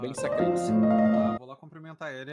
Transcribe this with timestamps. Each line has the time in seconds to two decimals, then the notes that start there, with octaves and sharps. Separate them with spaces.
0.17 C5
0.25 D5
0.32 D#5
0.40 F3 F5
0.68 A2
0.83 D#5
0.90 F5
0.96 A2 D#5
1.06 F5
1.14 D#5